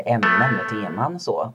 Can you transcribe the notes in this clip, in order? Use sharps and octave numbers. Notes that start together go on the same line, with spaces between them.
A3 B3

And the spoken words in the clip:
ämnen och teman så.